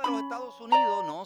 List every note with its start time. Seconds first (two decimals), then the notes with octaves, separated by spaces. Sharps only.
0.04 C#4 D#4 B5
0.72 D5 A#5